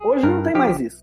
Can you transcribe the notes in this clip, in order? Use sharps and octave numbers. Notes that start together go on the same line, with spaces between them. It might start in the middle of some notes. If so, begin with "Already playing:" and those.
Already playing: G#4
G2 A#4
F3 G4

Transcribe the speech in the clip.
Hoje não tem mais isso.